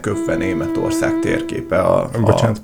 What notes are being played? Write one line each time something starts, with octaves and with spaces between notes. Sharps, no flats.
E4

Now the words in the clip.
köpve Németország térképe. A, a, Bocsánat,